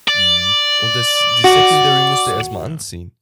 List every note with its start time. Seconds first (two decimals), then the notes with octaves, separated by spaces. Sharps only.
0.08 D5
1.44 F#4